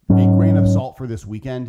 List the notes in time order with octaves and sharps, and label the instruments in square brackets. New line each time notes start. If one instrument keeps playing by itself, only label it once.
[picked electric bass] G#2 F#3 C#4